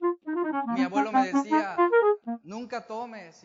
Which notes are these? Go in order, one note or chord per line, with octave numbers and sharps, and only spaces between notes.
F4
D#4
F4
D#4
C#4
A#3
C4
C#4
C4
C#4
D#4
F4
A#4
G#4
A#3